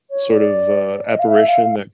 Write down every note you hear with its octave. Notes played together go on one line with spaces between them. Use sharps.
C#5
D5
D#5
F5
E5
F5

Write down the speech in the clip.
sort of uh, apparition that